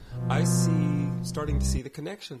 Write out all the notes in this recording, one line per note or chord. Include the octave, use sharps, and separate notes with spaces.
B2 F3
C2